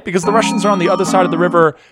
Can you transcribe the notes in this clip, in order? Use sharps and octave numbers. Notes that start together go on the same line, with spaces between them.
F3 G#3 C#4 A#5
A#5
D#6
D6
F3 A#3 C#4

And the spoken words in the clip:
Because the Russians are on the other side of the river